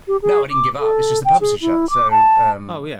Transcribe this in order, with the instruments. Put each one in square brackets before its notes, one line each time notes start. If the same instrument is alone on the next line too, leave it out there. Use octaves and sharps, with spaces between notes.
[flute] G4
G#4
D6
A4
G5
G#4
E4
D6
A5